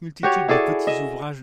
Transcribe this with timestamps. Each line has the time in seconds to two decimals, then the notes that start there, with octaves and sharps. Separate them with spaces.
0.23 F#4 G4 C#5
0.48 E4 G#4 A4 D5
0.87 D#5 E5